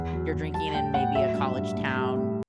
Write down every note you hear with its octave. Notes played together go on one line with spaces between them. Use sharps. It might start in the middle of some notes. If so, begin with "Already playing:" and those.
Already playing: E2
F#3
E2
G3 A5
A2 G5
A2 F#5
F#3 E5
G2
G2
A2
G3
A2